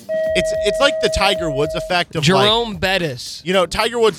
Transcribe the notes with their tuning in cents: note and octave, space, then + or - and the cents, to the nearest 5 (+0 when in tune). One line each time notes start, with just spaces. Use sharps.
D#5 +40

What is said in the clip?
it's it's like the Tiger Woods effect of like Jerome Bettis, you know Tiger Woods